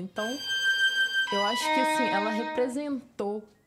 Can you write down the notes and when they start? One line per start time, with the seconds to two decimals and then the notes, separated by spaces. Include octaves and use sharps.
0.18 G6
1.30 B5
1.63 D#4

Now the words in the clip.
Então, eu acho que assim, ela representou